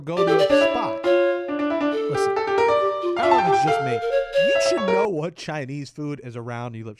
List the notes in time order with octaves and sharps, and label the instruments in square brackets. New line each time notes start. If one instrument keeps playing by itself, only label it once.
[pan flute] G4 [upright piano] D5
[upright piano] G4 [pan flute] A4
[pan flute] D5
[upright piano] D4 [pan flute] C#5
[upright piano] E4
[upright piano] F4 [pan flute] C#5
[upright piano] D4
D4
E4
D4
[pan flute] A4
[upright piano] G4
A4
G4
A#4
D5
[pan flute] G4
F4
[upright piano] F5
[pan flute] F4 [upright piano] E5
[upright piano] A5
G5
[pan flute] G4
[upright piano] G5
[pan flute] A4 [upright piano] F5
[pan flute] A#4
A#4
C#5
C#5
[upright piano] E5
E5
C#5
A#4